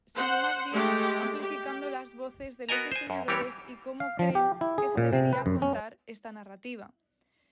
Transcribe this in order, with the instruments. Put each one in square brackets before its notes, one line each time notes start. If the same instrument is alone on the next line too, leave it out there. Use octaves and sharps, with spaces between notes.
[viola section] C5 F#5
G#3 A3 G4
G4
[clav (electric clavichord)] B3 F#4 A#4 D#5 G#5 A#5
C5 G#5
F#2
E3 G3 C4 G4 C#5
F5
F3
G4
E4
G#4
A#2
C3
B4
F#2
C#4